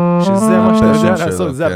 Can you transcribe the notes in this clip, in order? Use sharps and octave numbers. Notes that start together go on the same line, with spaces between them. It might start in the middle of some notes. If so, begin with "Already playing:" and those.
Already playing: F3
G3
A3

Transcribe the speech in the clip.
שזה מה שאתה יודע שלו, לעשות, זה כן.